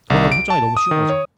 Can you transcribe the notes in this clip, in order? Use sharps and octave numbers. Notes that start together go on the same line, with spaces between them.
C2
D7
A5
D#6
D#3
C#5